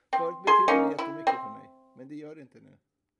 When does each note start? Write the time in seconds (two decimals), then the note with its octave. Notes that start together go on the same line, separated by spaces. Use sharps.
0.13 C4
0.47 G#4 C6
0.68 A#3 C#4 D#4
0.99 E4
1.27 C4